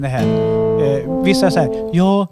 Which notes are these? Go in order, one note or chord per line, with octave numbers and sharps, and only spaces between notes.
A2 E3 G#3 A3
C4
A3